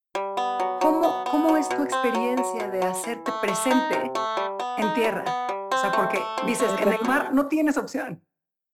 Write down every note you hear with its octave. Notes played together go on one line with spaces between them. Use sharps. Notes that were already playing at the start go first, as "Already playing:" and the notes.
G3
B3
F#3
F#3
B3
B3
F#3
B2
C4
F#3
F#3
B2
F#3
E3
A3
A3
D#4
C3
A3
G3
B3
D#4
G3
B3
G3
C4
A3
A3
C4
A3
A3
B2